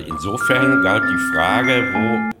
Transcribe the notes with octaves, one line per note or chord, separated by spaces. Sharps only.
D6
F6
D4
C#4
F6
C4 A6
A6
C4
C7
A3 G#5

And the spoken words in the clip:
insofern galt die Frage, wo